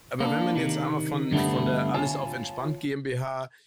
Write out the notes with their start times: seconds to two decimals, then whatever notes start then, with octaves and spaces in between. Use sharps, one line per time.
0.20 A#3 B3 D4
0.56 C3 D#3
1.31 G2 D3 G3 A3 B3
1.94 F4 C#5 G#5 A5